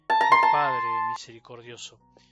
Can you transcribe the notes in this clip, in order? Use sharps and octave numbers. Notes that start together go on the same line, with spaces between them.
A5
A#5
C6
A5